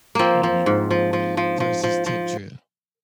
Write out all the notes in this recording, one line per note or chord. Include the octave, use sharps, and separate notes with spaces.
F3 A#3 C4
F3
G#2
F3
F3
F3
F3
F3
F3